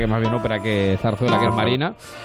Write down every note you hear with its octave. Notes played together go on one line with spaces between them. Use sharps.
E4
G3 F4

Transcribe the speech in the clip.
que más bien ópera que zarzuela, que es. Marina.